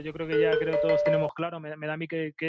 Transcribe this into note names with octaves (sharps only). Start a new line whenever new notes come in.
A4
A#4
D5
D5
D5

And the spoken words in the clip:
Yo creo que ya creo que todos tenemos claro, me, da a mí que, que